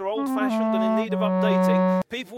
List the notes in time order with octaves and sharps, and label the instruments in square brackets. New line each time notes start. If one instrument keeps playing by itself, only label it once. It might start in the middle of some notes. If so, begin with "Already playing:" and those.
[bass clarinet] C#4
C4
C4
A3
F#3